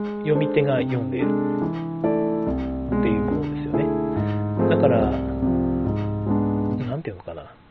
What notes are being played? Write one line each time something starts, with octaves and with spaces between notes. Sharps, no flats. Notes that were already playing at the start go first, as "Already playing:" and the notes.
Already playing: G#3
D4 A4 C5
C3
G#3 D4 A4
E3
A3 E4 A4 D5
C2
B2 G#3
D3
A3 E4 G#4
G#2
F3 A3 C4 G#4
C2
C3 F3
G#2
G#3 B3 D4
B2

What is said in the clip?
読み手が読んでいるっていうものですよね。だから、なんていうのかな、